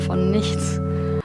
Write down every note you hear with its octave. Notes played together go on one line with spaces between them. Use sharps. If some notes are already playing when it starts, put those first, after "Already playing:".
Already playing: F2 D3 F#3
A4